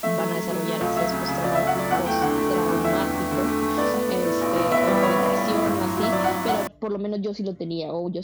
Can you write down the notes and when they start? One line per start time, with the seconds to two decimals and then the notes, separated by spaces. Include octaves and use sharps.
0.03 A3 E5
0.18 F#3
0.34 F#3
0.50 F#3
0.65 A3
0.81 C#2
0.96 F#3 E5
1.12 C#3
1.28 C#3
1.43 C#2 D5
1.55 E5
1.59 A3
1.67 F#5
1.75 F#3 D5
1.91 E2 F#5
2.06 A3 G5
2.21 D3 F#5
2.37 A3
2.53 A3
2.68 E2
2.84 D3 E5
3.00 E2
3.15 E2
3.31 D3
3.46 A3
3.62 A3
3.78 B3 D5
3.94 B3
4.09 B3
4.24 A2
4.41 B1
4.56 B1
4.71 B3 E5
4.87 G3 D5
5.03 B3 C#5
5.18 B3
5.34 B3
5.50 A2
5.66 G1
5.81 F#3
5.97 F#3
6.03 E5
6.12 F#3 D5
6.24 F#3 F#5
6.48 F#5